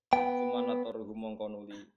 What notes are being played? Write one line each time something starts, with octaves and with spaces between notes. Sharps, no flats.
B3 G5